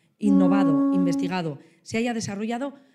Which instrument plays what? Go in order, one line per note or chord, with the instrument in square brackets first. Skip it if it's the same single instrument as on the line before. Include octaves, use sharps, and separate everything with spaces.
[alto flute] C#4